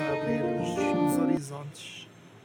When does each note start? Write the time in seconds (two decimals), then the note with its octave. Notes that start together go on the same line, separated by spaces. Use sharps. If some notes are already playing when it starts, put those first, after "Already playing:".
Already playing: D#4
0.08 A4
0.26 A#3
0.43 F4
0.60 F3
0.77 D4 G4
0.94 F3
1.11 C4